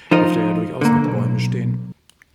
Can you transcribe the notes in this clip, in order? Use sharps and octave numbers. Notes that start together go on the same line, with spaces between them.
F3 D#4 F4 A#4 D#5
D3 A#3
B1